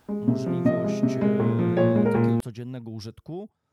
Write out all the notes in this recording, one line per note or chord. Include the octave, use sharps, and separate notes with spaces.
G#3
C3
F3
C3 D#5
G#3
C3
G#3
A#2
F3
A#2 C#5
G#3
A#4
A#2